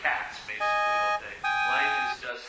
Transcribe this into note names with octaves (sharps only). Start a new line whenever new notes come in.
D#5 G#5
G5 G#5 D#6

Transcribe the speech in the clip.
cats basically all day. Life is just